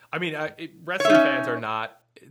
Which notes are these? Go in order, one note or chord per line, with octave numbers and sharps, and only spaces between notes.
C#4 D#4 C#5 E5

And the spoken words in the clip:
I mean, uh, it, wrestling fans are not